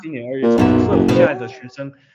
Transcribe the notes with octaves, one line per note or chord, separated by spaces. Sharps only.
A#2
B1 F#2 A#2 E4
F#1
B2 F3